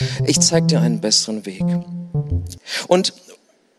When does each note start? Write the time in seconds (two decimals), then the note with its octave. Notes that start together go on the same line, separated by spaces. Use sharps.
0.01 C3
0.19 C3
0.36 F3
0.54 E3
1.60 F3
2.14 D3
2.31 F2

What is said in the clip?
Ich zeige dir einen besseren Weg. Und